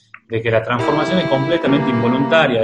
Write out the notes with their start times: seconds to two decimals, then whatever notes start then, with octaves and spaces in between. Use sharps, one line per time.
0.79 A#3 E4 G4
1.64 C#3 E3 G3 A#3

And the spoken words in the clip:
de que la transformación es completamente involuntaria.